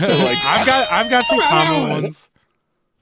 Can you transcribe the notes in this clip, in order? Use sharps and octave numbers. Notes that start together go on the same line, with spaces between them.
E4
G#4
F2
D#5
A#5
F4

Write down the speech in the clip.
That like I've got I've got some common ones.